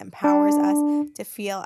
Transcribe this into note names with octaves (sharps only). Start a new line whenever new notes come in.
D4